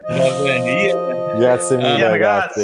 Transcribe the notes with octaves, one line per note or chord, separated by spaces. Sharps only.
F3 D#5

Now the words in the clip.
Va bene, io- Grazie mille, Ian, ragazzi.